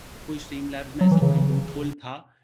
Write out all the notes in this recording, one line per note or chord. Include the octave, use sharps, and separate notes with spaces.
F#3
E3
C#3